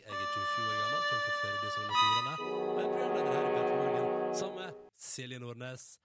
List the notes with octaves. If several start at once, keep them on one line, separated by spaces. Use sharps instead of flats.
D5
B5 D#6
D#3 F#3 B3 G4 G#4